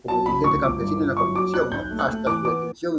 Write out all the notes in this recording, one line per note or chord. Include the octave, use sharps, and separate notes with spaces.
F#3 A5
C#3 B5
D2 C#6
G1 D6
G2
G1
F#2 C#6
F#3 D6
F#2 F#6
B1 G6
A3
F#6
A3
E3 D6
B3 D6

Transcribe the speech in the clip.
como dirigente campesino en la convención, ¿no? Hasta su detención